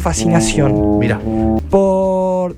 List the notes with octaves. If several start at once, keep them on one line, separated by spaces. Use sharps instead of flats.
A2
G#2
A2